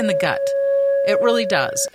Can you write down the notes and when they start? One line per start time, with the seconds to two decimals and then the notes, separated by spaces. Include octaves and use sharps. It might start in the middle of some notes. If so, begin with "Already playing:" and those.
Already playing: C#5
0.30 C#5